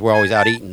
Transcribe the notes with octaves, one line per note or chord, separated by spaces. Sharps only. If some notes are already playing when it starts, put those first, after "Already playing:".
G#5
A5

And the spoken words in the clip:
we're always out eating,